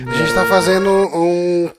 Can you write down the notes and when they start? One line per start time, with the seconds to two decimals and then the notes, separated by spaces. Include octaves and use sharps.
0.09 A#4
0.72 C#5